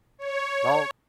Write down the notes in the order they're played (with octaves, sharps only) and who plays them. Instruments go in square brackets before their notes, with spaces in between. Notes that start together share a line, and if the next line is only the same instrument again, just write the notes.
[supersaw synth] C#5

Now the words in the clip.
然后